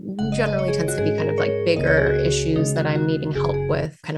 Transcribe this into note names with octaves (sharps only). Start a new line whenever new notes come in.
F#1 F#2 C#3 G#3 F#5
D#5
D#5
C#5
G#4
F#4
G#2 G#3 C#4 G#4
A#4
C#5
C#2 C#3 A#3 D#5
C#5
G#4
F#4
D#2 C#3 G#3 C#4 D#4
F#4
F#4
F#1 F#2 C#3 F#3 G#4
G#4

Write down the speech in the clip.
generally tends to be kind of like bigger issues that I'm needing help with, kind